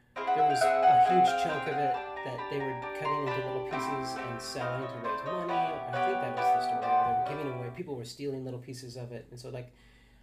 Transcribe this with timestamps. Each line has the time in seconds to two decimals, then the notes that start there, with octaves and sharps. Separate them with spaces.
0.16 C4 E4 G#4 D#5 F5
0.27 E5 F#5
0.38 E5 F#5
0.50 F5 G5
0.61 C4 E4 G#4 E5 F#5
0.82 F#5 G#5
1.05 C4 E4 G#4 F#5 G#5
1.27 F5 G5
1.49 C4 E4 G#4 F5 G5
1.66 G5
1.71 F#5 G#5
1.93 D4 G4 A5 B5
2.16 G#5 A#5
2.38 D4 G4 A5 B5
2.60 G#5 A#5
2.82 D4 G4
3.05 A#5 C6
3.26 D4 G4 A5 B5
3.71 A3 C4 E4 G4
4.16 A3 C4 E4 G4
4.60 A3 C4 E4 D#5 F5
4.82 C#5 D#5
4.97 D#5
5.04 A3 C4 E4 C5 D5
5.26 C#5 D#5
5.49 B3 E4 G4 B4 C#5
5.93 B3 E4 G4 B4 C#5
6.37 B3 E4 G4
6.82 B3 E4 G4 C5 D5
7.25 C#4 E4 G4 D5 E5